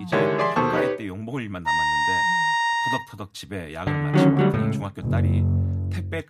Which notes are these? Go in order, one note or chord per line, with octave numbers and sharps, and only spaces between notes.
D3 D#3 G3 G#3 E4 C#5
G#4 D5 E5 C6
D#2 B2 A4 C5 C#6
D#4 G4 B4 C#5 D#5
A#5
D3
D#3 F#3 C#4
D2 F#3 G3
C#2 A2
F#1